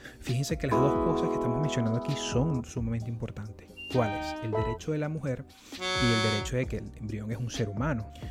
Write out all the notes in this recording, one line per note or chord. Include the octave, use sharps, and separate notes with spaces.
G#3 B3 E4 F#4
F7
D#4 G5
A4 E5 B5
F#3